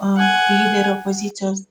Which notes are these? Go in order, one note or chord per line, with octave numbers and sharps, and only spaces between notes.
F#5 G#5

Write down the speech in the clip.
lyderio pozicijos